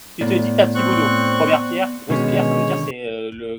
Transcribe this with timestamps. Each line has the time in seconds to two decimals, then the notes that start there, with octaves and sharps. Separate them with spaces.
0.21 A2 B3 D5
0.75 C4 C#6 F#6
2.10 B2 D3 D#3 G#3 C#4 C#5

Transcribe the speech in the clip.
Tu te dis, t'as Thibaudot, première pierre, grosse pierre, ça veut dire c'est euh, le